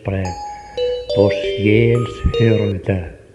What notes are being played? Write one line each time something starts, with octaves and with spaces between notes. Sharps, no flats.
G#5
B4
D5
G4
D#6
A#4